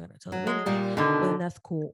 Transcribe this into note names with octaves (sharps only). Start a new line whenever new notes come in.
F#3
G#3
A#2 G3 A#3
B2 D3 D#3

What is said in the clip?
gonna tell them anything well then that's cool.